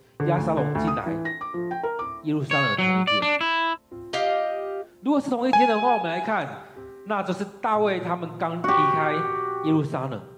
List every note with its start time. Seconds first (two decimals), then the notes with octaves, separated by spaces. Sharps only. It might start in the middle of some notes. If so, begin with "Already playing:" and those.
0.20 D3
0.37 D2
0.57 D3
0.75 D2
0.87 D#6
1.06 E3
1.25 A#6
1.41 D6
1.54 F3
1.71 G5
1.83 A#4
1.99 D6
2.51 C#5
2.78 F#3
3.07 D5
3.22 D4
3.41 E4
4.13 G4 D#5 F5
5.53 G#5
8.64 F#4 G4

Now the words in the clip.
亚沙龙进来耶路撒冷的同一天。如果是同一天的话，我们来看，那就是大卫他们刚离开耶路撒冷，